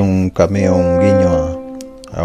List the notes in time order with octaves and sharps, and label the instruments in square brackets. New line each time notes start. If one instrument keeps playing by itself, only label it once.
[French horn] C4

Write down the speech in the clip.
un cameo, un guiño a, a